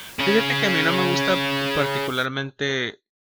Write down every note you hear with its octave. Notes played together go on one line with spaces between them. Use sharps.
C#3 C#4